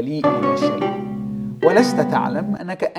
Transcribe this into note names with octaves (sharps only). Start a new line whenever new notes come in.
C#2 B2 F#3 D4 D5
C#4 C#5
D4 D5
G3 G4
G4
A#4
C#2 B2 G3 B3 B4